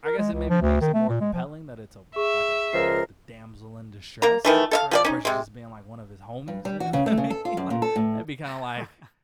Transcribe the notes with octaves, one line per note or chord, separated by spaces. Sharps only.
A#4
G#3
C#2
F3
D2
D#3
A3
A#2
G#3
F3
G#4 E5 C#6
C#2 F3 A#4 C7
A#3 A#5
D#3 E3 A3
A4 E5 F5
F3 G#4 D5
C#4 D#4
C3 G#3
G2
G3
F#4
C#3
A3
C#3
A4
F4
F#2
A#2
A4
A2